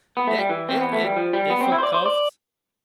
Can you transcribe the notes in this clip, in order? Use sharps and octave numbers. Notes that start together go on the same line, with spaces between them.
B3
A3
G3
E3
C4
B3
A3
G3
F3
G3
B3
C4
E4
C5
D5
C5
D5